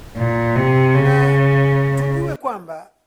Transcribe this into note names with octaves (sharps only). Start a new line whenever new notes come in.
A#2
C3
C#3